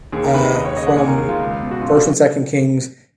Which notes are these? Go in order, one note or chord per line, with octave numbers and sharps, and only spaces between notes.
D#2 G#4
A#4
D#3 B4
D#5
D#2 D#5
C#5
C#3 D#5
F#5
D#2 G#5
A#4
D#3 G#4
F4
C#2
B2
F#4
F#2 F4
F#4